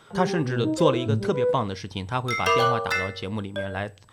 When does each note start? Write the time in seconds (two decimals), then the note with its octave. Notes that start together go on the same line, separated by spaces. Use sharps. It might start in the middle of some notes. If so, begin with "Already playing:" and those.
0.12 G3
0.27 G4
0.43 B2
0.64 D#4
0.78 C5
0.92 E4
1.06 A2
1.19 G3
1.32 B4
2.28 E6 C7 C#7
2.46 A#4 E5 B5 D6 G6 C7
2.58 C#5 G5 D6 F#6 F#7
2.91 E6 F#6 A6 B6 C7 E7
3.56 D5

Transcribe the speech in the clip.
她甚至做了一个特别棒的事情，她会把电话打到节目里面来